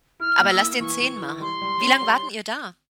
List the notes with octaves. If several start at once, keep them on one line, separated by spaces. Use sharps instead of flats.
E4 F6
A#3
E6
E4
E3 C#6
E3
E4
G3 C6
G3
C#4
G3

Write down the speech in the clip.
Aber lass den 10 machen. Wie lange warten ihr da?